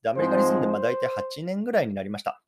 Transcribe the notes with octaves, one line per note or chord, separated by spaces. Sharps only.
G#2 F3 G#3 C4 C5
C5